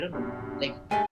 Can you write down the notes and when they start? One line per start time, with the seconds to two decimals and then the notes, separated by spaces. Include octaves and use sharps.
0.12 A#1 G2 B2
0.91 G2 G#3 A3 G#5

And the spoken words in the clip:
don't know, like